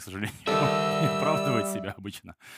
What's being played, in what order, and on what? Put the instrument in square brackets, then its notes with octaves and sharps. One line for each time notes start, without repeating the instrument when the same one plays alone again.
[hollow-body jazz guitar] D#3 A4 [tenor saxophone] G3 [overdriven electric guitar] D5 E5 [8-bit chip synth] E6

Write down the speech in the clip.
сожалению, не оправдывает себя обычно.